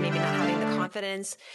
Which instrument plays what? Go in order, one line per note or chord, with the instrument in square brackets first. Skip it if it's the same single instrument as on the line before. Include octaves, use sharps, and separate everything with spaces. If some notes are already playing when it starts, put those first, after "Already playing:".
Already playing: [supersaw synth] D3 G3 D4
E5 G5
D3 A3 D4 F5 A5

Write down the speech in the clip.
maybe not having the confidence